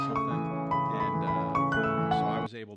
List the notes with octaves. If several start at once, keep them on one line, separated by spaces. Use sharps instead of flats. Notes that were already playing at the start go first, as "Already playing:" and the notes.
Already playing: C#3 D#6
A3
C#6
E3
C#4
C#3 B5
A3
B5
E3
B5
C#4
C#3 C#6
A3 F#6
E6
E3
F#5
C#4